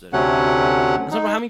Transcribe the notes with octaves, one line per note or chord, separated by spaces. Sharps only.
D2 C3 F#3 A3 C#4 F#5
D#4